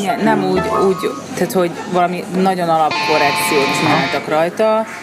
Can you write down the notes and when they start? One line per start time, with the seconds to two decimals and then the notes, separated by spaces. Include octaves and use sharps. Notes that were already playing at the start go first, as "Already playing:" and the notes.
0.09 F5
0.25 D3 F#4
0.55 E2 E5 A5
0.70 C6 C#6 D#6
2.91 F4 A4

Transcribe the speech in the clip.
úgy, nem úgy, úgy, tehát hogy valami nagyon alapkorrekciót csináltak rajta,